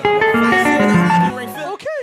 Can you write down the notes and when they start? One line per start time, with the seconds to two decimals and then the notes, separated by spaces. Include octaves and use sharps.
0.05 G#4
0.21 A4
0.34 A#3
0.52 F#4
0.65 D4
0.80 G#3
0.94 F3
1.10 A5